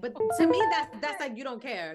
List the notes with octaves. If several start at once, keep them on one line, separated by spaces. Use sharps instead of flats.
A4
F5
E4
B4
A5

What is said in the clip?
But to me, that's that's like you don't care.